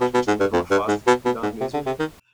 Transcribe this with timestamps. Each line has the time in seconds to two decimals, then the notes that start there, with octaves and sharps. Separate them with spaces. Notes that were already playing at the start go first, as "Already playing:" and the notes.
0.01 B2
0.14 B2
0.27 G#2
0.40 G2
0.53 F2
0.71 G2
0.88 G#2
1.07 B2
1.25 B2
1.42 G#2
1.60 C3
1.73 D3
1.86 C3
1.99 D#3